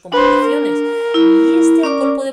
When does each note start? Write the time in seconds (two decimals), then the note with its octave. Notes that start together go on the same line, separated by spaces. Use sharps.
0.12 D4 B4 C5
0.44 A#4
1.14 E4
1.83 C#4 D5 D6